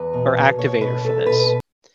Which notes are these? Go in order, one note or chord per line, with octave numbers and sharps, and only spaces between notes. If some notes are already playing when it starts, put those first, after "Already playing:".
Already playing: E2 B4
B2
B2
B2 C#5
B2 B4
E2 A4
B2 B4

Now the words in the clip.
or activator for this.